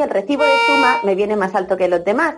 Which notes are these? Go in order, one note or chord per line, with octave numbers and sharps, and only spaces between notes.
A#4